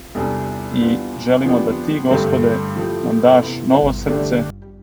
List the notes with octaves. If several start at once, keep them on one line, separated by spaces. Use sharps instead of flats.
E2 C3 G3 D4 A4
E3 G3 B3 D4 F4
F3 B3 D4 G4
G2 D3 A3 C4 G4
F3 A3 E4 G4
C3 E3 B3 E4
D3 A3 D4 G4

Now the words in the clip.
i želimo da ti, gospode, nam daš novo srce